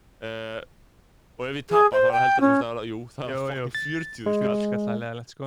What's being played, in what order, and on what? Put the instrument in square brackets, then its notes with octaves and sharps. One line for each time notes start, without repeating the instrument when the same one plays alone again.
[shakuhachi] G#4
C5
G5
C#4
[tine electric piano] A6
G#3